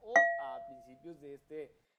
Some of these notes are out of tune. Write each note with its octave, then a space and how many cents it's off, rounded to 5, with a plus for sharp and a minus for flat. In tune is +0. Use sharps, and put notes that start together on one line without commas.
F5 -45